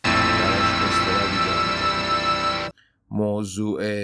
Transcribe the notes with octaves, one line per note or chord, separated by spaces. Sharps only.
A#1 F2 A2 E3 G3 E6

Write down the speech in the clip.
براش استراب ایجاد می‌کنه. موضوع